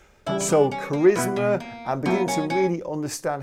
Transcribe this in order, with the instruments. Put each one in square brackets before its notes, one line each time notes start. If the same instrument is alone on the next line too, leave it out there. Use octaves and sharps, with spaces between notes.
[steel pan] C#3 E3 G3 [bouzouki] E4
[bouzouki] E4
D4
C#4
A#3
[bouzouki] B2 [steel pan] B3 E4 B4
[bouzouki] B2
A#3
[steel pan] F#3 A#3 E4 A#4 [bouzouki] B3
[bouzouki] C#4
C#4